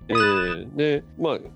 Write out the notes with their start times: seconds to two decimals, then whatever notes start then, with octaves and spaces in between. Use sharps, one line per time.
0.12 B5
0.15 D#6
0.18 E7
0.20 F#6
0.23 A6